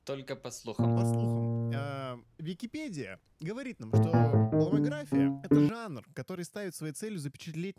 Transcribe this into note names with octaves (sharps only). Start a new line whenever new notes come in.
A#2
A2
A#2
A2
D#3
D3
C#3
D3